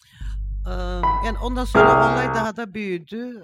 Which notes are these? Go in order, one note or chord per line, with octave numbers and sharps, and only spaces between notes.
G1
B5
C2 G#4 F6